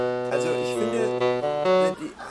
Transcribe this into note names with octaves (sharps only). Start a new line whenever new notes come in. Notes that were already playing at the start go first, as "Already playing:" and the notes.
Already playing: B2
B2
A#2
B2
B2
D3
F#3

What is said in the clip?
Also ich finde, die,